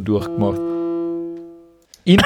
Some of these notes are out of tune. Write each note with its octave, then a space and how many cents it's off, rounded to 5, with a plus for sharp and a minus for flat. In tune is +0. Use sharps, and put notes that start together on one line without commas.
E3 +40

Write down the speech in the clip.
durchgemacht. In